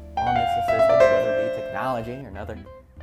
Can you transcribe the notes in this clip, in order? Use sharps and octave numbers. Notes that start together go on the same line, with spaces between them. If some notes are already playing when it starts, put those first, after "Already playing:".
G5
F#5
F5
E5
E5
D5
C5